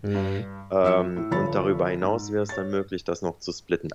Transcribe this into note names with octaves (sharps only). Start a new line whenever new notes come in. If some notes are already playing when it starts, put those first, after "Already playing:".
G2
F2 E5 E6 C#7
A2
F1 D3 F3 C#5 B5 A6
G#2
C#5 A6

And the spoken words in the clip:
Mhm. Ähm, und darüber hinaus wäre es dann möglich, das noch zu splitten.